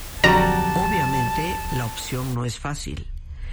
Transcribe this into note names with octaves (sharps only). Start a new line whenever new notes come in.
F2 D3 F#3 G3 F#4 D5 A5 A#5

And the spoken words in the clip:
Obviamente la opción no es fácil.